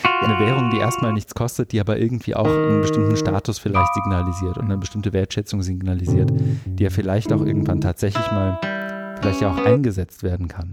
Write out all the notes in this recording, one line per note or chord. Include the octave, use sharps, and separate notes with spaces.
F4 F#4
D#3
F5 B5 D6 D#6 D7
G#2 B2 D3 C4
F#2
D3 G#3 D#4 E4
E4
G3
C#4
B3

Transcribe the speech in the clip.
ja. eine Währung, die erstmal nichts kostet, die aber irgendwie auch einen bestimmten Status vielleicht signalisiert und eine bestimmte Wertschätzung signalisiert, die ja vielleicht auch irgendwann tatsächlich mal vielleicht ja auch eingesetzt werden kann.